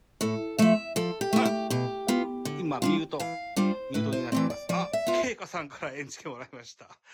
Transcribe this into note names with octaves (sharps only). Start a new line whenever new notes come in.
A2 A4
F3 A3 E5
F3 A4
G4
A3 E4
G4
B2 G4
B3 F4
D3
G3 D4 F4
E3 F5
G3 D4 F4 C5
A2 B4
C5
E3 A3 C4 D5
D5
F3 D5
E5
B3 F4